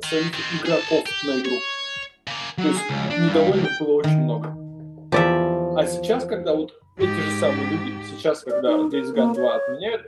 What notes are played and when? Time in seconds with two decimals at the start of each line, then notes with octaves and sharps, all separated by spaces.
0.04 D#3
0.34 D#3 C4
0.66 G#4 A5
1.06 G4
1.45 C#5
2.27 C#3 A#3
2.58 F#3
2.75 G#4
2.90 C#2
3.10 D4
3.28 G2
3.50 C#2
3.65 G5
4.04 D#3
5.12 E2 F3 G4 D5 E5
6.96 G#2 G4
8.50 D5
8.66 D#4
8.92 A#4
9.15 A#3
9.36 C#5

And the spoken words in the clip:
самих игроков на игру. То есть недовольных было очень много. А сейчас, когда вот эти же самые люди, сейчас, когда Days Gone 2 отменяют,